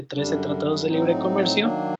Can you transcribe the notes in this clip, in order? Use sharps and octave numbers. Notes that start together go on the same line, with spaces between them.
F#2 D3 G3 D4
A2 F#3 C4 D#4
D#3 F#3 A#3 D4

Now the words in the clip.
13 tratados de libre comercio